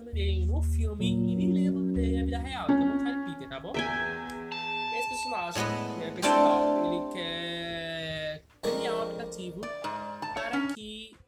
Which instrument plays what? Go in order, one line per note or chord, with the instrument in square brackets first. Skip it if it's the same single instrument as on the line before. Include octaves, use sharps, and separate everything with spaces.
[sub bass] D#2
[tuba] A#2 [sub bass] F#3
[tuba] F#2
[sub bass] D2
[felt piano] C#4
[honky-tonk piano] E2 [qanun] E5 G5 G#5
[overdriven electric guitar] A5
[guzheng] A2 G#3 B3 B4 D#5
A3 C4 D4 E4 F4 G4
[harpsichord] F2 G#3 D4 A#4 A5 C#6
[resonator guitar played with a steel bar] D5
G#2
A5
C#5
C#4